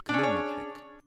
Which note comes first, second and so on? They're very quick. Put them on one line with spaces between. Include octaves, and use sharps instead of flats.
D4 C#4 G#4 C#5